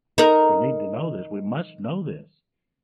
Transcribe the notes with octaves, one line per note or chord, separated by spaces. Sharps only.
D#4 A#4